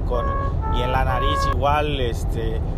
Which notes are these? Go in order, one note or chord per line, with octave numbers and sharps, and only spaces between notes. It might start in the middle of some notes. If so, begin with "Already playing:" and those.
C#5
A4
C#5